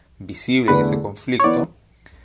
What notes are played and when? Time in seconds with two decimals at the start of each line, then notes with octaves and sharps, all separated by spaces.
0.68 E2 D3 A3 B4
1.40 C#5
1.44 E3 B3 D5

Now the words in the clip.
visible en ese conflicto.